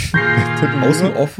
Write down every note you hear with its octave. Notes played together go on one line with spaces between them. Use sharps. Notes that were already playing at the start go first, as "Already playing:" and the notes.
A#2 D#3 A#3 F4 G#4 G6 A#6 C7